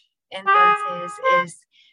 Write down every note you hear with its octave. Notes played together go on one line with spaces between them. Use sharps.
G4
G#4
C5